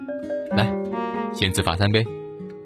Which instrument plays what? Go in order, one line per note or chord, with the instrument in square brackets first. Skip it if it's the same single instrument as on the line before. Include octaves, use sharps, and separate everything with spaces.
[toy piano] D5
D5
[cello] G3 [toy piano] C#5
[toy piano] G4
[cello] A#3 [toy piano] F#4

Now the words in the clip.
来，先自罚三杯。